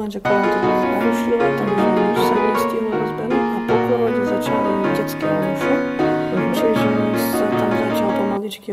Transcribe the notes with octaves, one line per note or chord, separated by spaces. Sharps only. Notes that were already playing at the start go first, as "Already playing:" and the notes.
B2 D#5 F#5
F4 G#4
B2 D#4 F#4
C#4 F4
A#3 C#4 F4
C#3 C#4 F4
G#4
A#3 D#4 F#4
F4 G#4
B2 F#4 A#4
G#4 B4
A#3 A#4 C#5
D#3 F#4 A#4
A#3 F4 G#4
A#2 F#4 A#4
B3
D#4
B2 C#4
D#4
D#3 C#4 F4
D#3 D#4
C#4
B3 C#4 F4
D#3 D#4 F#4
A#3 C#4 F4
D#4
A#2 C#4
D#4
A#3 C#4 F4
D#4 F#4
A#2 D#4 F#4
C#4 F4
A#3 D#4
C#4